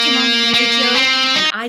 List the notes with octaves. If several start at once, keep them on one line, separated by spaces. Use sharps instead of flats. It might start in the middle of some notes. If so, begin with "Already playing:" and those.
Already playing: A#3
A#3
C4
D#4